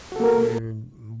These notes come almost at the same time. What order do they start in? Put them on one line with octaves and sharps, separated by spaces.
F#4 A4 A#3 A#4